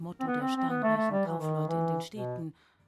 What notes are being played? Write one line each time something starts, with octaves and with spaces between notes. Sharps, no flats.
C4
B3
C4
C4
B3
A3
A3
G3
E3
D#3
E3
B2